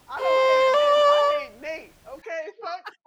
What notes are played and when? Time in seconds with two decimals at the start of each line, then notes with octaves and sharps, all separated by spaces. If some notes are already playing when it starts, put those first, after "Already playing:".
0.21 C5
0.74 D5